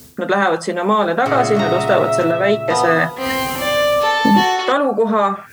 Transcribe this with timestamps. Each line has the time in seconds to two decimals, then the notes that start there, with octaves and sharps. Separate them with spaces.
1.26 A#2 C#3 F#4 E5
1.56 F#4 D#5 A#5
2.68 F3 B3
3.17 C4
3.58 D5
4.02 A4
4.36 F#4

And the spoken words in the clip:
nad lähevad sinna maale tagasi, nad ostavad selle väikese talukoha